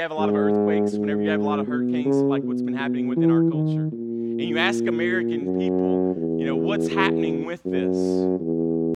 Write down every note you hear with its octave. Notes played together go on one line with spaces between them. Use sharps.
G#2
G#2
B2
C#3
B2
B2
E3
D#3
A#2
F#2
E2
E2
F#2
E2